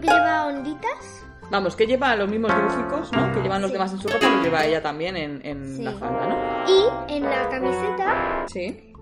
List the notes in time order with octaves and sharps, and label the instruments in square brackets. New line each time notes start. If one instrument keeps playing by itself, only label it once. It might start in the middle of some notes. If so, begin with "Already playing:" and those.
[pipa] F5 G#5
[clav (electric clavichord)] F3 A3 C#4
[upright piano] C2 F7 [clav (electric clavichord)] A#3
[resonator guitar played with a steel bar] A4 C#5
A#3 C#4 E4 F#4 G#4
C3
G#3 A3
[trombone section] B1 C3 A#3
G#3 A#3 B3
F#3 F#4 B4
A#1 F2 A2 C3 E3 E4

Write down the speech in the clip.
que lleva onditas. Vamos, que lleva los mismos dibujicos, ¿no? Que llevan los Sí. demás en su ropa, los lleva ella también en, en Sí. la falda, ¿no? Y en la camiseta Sí.